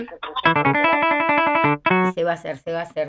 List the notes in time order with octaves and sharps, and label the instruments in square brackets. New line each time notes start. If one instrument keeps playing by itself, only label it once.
[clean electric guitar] E3 E4
D3 D4
C#3 C#4
D4
E4
D4
E4
D4
E4
D4
E4
D4
E4
D3 D4
E4
F#3 F#4